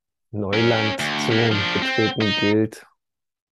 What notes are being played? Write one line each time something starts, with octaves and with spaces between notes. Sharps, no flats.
C#4 A#4
D2
A#3 B3
F3 D4
C4
D#4